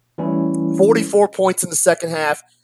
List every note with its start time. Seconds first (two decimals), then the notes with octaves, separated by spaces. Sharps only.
0.18 E3 G3 A3 C#4 E4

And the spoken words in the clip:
forty-four points in the second half